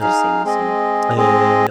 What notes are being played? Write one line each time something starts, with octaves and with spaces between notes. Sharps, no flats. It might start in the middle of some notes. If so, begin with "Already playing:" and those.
Already playing: D#4 G#4 F5
G#3 C4 G#4 D#5
G#3 C4 G#4 D#5